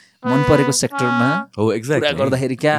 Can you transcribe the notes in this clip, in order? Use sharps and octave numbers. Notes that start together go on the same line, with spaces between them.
B3
C#4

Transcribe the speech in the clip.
मन परेको सेक्टरमा हो कुरा एक्ज्याक्टली गर्दाखेरि क्या.